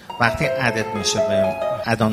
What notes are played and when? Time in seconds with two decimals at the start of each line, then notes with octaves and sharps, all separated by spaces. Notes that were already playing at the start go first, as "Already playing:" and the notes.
0.10 A#5
0.28 E5
0.44 C5
0.66 A4
0.81 A4
0.95 G#4
1.17 E5
1.32 C#4
1.44 G#5
1.61 D#5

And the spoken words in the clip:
وقتی عدد میشه به ادان